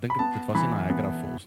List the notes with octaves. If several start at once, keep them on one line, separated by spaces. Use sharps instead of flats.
B5
B3 A5
E3 B5
B3